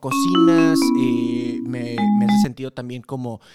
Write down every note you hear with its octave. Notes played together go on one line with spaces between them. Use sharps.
C#4
E4
C#4
B3
G#3
G#3